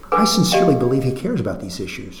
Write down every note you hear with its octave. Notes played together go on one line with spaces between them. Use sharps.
D4 A4 B4 F#5 G#5 D6
G4 D5 D#5 F5 G5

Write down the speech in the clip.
I sincerely believe he cares about these issues.